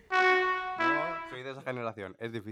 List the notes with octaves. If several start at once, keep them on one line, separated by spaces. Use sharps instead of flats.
F#4
E4